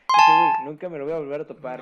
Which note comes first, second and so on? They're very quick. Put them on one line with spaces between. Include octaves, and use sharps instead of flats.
C6 G#5 A5